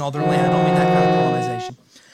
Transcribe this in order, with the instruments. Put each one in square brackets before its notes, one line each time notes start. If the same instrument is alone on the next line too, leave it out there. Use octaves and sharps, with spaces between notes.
[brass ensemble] D#3 [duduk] F3 [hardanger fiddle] F#4